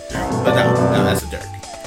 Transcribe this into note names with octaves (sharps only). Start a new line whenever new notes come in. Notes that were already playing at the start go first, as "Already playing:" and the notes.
C2
B2 A3
C2 D5
B2 A3
F#2
D3 G3 B3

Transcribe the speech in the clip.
Yeah. But no, no, that's a Dirk.